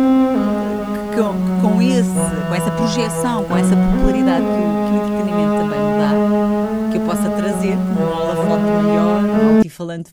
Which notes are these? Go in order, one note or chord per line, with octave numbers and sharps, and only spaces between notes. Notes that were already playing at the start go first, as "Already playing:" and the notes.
Already playing: C4
G#3
G#3
F#3
E3
F#3
C4
G#3
G#3
G#3
A3
G#3
F#3
E3
G#3
A3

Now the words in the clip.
que com, com, esse, com essa projeção, com essa popularidade que o, que o entretenimento também me dá, que eu possa trazer como um holofote maior, um altifalante